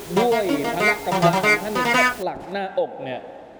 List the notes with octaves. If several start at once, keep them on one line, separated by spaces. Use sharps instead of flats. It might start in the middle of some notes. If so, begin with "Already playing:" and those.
F#3
A#3
C#4
A#3
G#3
F#3
E3
F#3
G#3
B3
A#3
B3